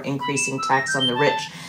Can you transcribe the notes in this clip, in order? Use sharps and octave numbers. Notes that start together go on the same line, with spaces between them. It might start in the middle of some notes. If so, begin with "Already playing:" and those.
B5
E7
E6
A#6
G6
G7
A5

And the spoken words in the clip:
increasing tax on the rich.